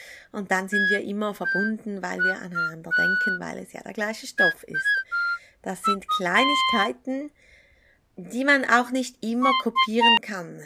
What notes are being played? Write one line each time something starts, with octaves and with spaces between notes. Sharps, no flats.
G#6
G6
F#6
F6
F#6
G#6
G6
G#6
G6
F6
E6
D#6
C6
C#6
C6
C6
A#5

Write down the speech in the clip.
und dann sind wir immer verbunden, weil wir aneinander denken, weil es ja der gleiche Stoff ist. Das sind Kleinigkeiten, die man auch nicht immer kopieren kann.